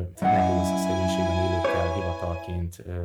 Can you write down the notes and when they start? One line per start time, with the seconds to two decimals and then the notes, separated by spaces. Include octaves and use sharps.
0.22 F#2 E4 D#5 F#5 G#5
1.65 B4 C#5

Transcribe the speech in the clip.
nehéz szegénységben élőkkel hivatalként